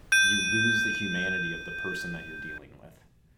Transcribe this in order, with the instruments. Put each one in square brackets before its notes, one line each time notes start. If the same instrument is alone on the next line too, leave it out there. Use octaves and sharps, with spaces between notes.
[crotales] G6 D#7